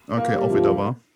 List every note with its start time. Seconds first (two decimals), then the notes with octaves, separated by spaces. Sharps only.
0.17 A#3
0.33 G3
0.48 D2 C3 F3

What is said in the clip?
Okay, auch wieder wahr.